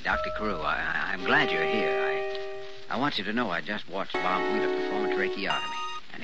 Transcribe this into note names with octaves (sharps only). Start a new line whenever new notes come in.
G1 D#5 E6
G4 D#5
C#4 D#4 F#4 A4
A#5 D#6